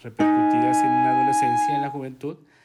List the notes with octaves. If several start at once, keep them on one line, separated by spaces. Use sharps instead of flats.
D#4 G#5